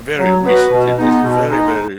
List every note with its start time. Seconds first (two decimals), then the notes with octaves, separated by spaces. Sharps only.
0.18 F#3
0.45 B3 F#4 B4
0.71 B2
0.98 G#3 B3 D#4
1.23 B2
1.50 G#3 B3 D#4